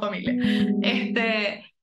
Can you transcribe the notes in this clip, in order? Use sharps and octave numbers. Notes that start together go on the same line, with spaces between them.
B3
G#3
G3